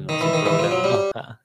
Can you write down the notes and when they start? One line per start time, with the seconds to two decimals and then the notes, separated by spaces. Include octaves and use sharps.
0.09 D#3
0.21 E3
0.33 D#3
0.46 E3
0.59 F3
0.71 F#3
0.84 G3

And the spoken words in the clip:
no, sin problema. Ajá.